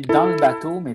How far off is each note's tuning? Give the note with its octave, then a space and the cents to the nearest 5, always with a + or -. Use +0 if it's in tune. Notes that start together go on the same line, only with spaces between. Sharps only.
E4 +0 A4 +20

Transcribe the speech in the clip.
dans le bateau, mais